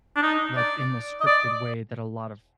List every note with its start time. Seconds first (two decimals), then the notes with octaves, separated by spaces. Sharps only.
0.16 D4
0.23 D#4
0.57 D5
1.21 D#5
1.26 D5